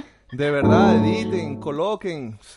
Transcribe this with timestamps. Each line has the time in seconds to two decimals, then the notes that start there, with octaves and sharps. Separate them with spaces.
0.62 G#2 F#3 A3